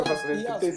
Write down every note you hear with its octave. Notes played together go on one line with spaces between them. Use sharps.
G#5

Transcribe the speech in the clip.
as, 35, e as